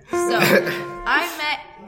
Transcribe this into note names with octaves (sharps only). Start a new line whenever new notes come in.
F4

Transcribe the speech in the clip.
So I met